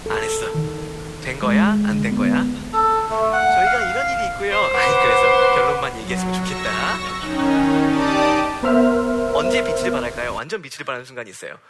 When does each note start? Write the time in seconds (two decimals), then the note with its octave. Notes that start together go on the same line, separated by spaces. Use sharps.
0.06 A4
0.54 D#3
1.42 G#3
1.91 D3
2.11 B3
2.73 A4
3.10 A3
3.33 F#5
3.66 F5
4.52 C5
4.74 B4 F#5 D6
6.00 F#3
6.38 C#6 E6 A#6
7.20 D#3 C#4 D#4
7.86 D#4 G4 D5 A5 D6 D#6
8.63 B3 A#4 C5 E5 F6